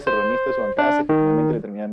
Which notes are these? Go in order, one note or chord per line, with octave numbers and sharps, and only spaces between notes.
C5
D4
D#3